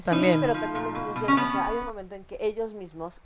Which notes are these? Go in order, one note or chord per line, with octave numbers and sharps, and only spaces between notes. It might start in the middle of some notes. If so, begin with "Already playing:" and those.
B2 D#4
B2
F3
A#2
B2
B2
C#4
B3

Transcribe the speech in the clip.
También. Sí, pero también los niños llegan, o sea, hay un momento en que ellos mismos